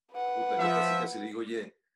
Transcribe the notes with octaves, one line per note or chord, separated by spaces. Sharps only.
B4 F#5
F3 E5